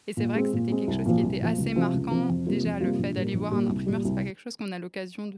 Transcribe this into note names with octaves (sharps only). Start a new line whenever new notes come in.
A#2
G#3 C4
A#2
G#3 C4
C2
A#2 F3
C2
A#2 F3
C#2
C3 F3 C4
C#2
C3 F3 C4
F2
C3 G3 A#3 F4
F2
C3 G3 A#3 F4
A#1
A#2 G3 A#3
A#1
A#2 G3 A#3
C2
A#2 G3
C2